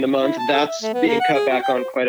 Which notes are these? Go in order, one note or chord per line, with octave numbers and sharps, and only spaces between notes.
E4
A5
A4
E5
A3
B3
A#3
F#5
G#4
F#4
G5
C5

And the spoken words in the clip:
the month that's being cut back on quite